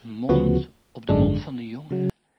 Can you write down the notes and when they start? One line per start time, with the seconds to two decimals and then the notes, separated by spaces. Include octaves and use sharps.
0.29 D2 C#3 F3 B3 F#4
1.09 G#1 F#2 D3 G#3 D4
1.91 C#3 F#3